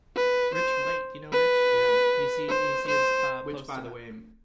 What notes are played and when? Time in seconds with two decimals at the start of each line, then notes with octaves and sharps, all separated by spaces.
0.16 B4
0.55 C5
1.32 B4
2.49 C5
2.88 C5